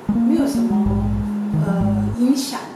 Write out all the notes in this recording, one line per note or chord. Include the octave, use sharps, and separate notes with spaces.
G#3
A#3
C#4
A#3
G#3
A#1 G#2 G#3
D#3
F3
G#1 G#2 G#3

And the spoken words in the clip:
没有什么呃影响，